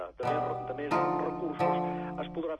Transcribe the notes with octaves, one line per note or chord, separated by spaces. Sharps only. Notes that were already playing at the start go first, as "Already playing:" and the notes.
B2 G3 B3
D3 F3 A3 D#4 F4
D3 F3 A3